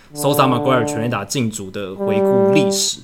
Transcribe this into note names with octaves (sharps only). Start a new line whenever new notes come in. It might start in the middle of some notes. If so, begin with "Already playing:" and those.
D3
G3